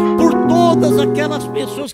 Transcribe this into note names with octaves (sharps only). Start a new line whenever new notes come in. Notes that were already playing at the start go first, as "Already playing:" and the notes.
Already playing: G#3 F4
B3
F#4
B2
B2 G4
G#4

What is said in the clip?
por todas aquelas pessoas